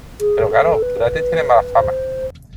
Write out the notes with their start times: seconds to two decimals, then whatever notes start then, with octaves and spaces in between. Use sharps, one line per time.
0.19 G#4
0.51 A4
0.82 B4
1.77 C5